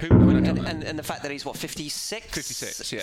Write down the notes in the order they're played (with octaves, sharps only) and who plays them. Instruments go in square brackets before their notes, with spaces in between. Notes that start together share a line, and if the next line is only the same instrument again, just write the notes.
[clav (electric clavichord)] B1 F2 G#2